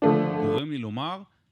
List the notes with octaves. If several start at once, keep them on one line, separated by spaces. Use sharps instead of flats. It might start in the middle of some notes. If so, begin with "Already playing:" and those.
D3 F3 A3 D4